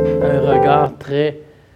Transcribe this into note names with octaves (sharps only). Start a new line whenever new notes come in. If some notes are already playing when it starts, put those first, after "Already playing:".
Already playing: E2 D3 A3 C4 A4 C5
A4 C5
A4
G4 B4